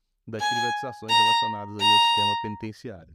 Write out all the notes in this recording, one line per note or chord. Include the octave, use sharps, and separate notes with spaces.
G#5
A#5
A#5